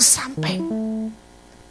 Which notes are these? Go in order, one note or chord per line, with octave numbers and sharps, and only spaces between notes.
D#3
F#3
E4
A3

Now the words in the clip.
sampai,